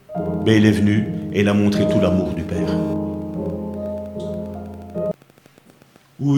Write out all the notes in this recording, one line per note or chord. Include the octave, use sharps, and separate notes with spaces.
D#5
F2 D#3 G#3 F5
F2 D#3 G#3
F2 D#3 G#3 D#5
F2 D#3 G#3
F2 F3 G#3 C#5
D#5
F2 F3 G#3 D#5
F5
F3 G#3 D#5